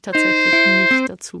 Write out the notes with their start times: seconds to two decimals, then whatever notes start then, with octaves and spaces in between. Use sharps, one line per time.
0.14 D#4 C5
0.53 E4
0.91 C4